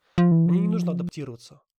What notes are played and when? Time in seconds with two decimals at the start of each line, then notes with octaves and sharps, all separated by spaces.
0.18 F3
0.32 E3
0.46 F3